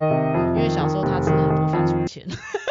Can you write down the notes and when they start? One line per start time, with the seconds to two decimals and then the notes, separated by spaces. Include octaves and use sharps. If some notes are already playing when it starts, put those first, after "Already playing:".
Already playing: D#3 D#5
0.11 C3
0.34 F2
0.56 D#3
0.81 D#3
1.03 F1
1.27 D#3
1.50 D#3
1.73 F2